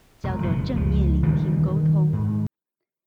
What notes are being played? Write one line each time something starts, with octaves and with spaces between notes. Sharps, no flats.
E1
F#1 B2
C#2 F3
E1 D2 D#3 G3
D#3
G#2